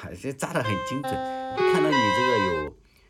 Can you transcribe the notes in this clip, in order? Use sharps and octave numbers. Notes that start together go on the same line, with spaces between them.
C5
C4
F#4 G#4
C5 B5